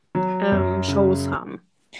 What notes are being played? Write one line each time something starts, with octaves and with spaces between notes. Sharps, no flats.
F#3
F#2
C#3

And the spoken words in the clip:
ähm, haben.